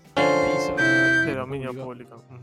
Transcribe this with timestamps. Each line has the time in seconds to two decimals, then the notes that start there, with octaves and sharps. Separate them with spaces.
0.17 D3 F3 C#4 C5
0.78 C3 E4 G6